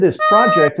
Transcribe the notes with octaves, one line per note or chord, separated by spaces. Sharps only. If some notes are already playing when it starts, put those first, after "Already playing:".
D#5